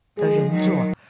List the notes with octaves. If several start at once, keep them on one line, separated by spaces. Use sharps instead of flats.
F3 G#3 G#4
D#3 F#3